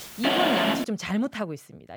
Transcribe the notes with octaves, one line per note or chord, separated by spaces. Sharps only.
A3 B3 C#4 F4 C#5 D#5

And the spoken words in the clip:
입은 양치 좀 잘못하고 있습니다.